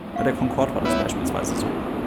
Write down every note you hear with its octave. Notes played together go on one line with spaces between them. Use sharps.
F5 C#6
B3 E4 B4 C#5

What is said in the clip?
Bei der Concorde war das beispielsweise so.